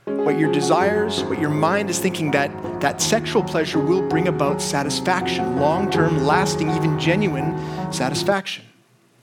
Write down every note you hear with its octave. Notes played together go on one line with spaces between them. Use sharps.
G#3 C#4
G#4
F#4
F3 G#4
F#4
F#2 G#4
G#1
G#3
F3
G#2 F#4
A#1
D#2
F#3
C#3 G#4
G#4
D#2 F#4
F#3 G#4
C3
F2 F#4
F#4
F#1 F#4
F#4
F#4
D#2 G#4
F#3 G#4
D#3 F#4
D#2
C2 F#4
F#3
A#2